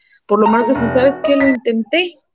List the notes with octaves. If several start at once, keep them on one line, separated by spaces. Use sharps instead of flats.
A#5
A3
F1
F#4
D#5
B6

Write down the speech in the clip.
Por lo menos decir, ¿sabes qué? Lo intenté,